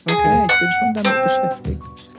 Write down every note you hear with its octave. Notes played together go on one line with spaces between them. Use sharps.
G#4
F#5
C4